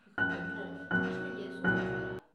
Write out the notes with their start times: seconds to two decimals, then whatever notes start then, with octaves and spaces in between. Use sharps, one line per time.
0.18 F#2 F3 A#3 F#6
0.91 C3 F#3 A#3 F#6
1.64 C2 A#2 F#3 F#6